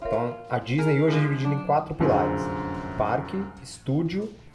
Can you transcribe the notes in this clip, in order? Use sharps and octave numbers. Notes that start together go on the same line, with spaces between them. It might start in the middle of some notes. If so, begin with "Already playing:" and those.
F4 A#4 C#5 E5
G#4 A#4 G#5
D3 F3 G#3
F#3 D4
F1 A#1 F#2 D3 C4 G#4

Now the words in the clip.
Então, a Disney hoje é dividida em quatro pilares. Parque, estúdio,